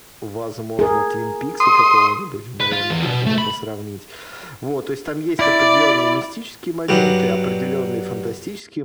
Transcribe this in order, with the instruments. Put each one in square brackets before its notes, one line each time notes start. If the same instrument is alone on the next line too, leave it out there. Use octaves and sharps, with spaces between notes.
[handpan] G#4 A#4
[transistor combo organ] C6 D#6
[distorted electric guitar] B4
F4
E2
B2
A3
B5
[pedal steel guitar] E4 [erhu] D5
[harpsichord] G2 F#3 G3